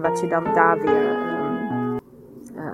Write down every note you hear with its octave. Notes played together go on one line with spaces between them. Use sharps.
F3 A#4
G#3 A4
B3 G#4
E4
B2